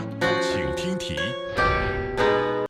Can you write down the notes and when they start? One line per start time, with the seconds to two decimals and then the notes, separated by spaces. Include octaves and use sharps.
0.21 F3 F#4
1.17 C#5
1.57 B2 G4
2.17 B2 G#3 B3 D#4